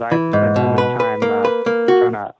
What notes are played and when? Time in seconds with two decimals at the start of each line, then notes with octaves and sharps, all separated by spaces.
0.12 E3
0.33 G#2
0.56 B2
0.78 B4
1.00 B4
1.22 A#3
1.45 B4
1.66 A#3
1.88 F#4